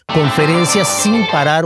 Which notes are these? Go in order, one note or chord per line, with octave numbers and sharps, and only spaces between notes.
G2 C3 A3
A2 D3 C4
C3 F3 C5
A2 D3 D5
G2 C3 D5
G2 D5
C5
A4
A2 C5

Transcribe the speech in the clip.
conferencias sin parar